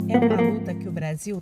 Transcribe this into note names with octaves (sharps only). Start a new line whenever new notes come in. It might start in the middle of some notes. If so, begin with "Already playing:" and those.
Already playing: G#2 F3 G#3 C4 F4
B3
A#3
A3
A#3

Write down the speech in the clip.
é uma luta que o Brasil